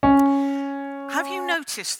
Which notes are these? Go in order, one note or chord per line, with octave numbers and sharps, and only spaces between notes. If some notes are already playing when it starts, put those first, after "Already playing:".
C#4